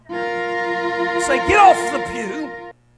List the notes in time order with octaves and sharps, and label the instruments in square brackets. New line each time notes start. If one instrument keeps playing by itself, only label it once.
[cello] F4 A#4